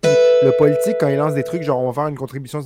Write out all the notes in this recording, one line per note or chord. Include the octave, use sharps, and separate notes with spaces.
A4 B4 E5